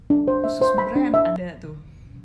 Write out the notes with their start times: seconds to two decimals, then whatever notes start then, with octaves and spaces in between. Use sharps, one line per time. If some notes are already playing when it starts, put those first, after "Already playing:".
0.10 D4
0.28 C5
0.44 E5
0.61 C5
0.78 B5
0.96 D4
1.14 E5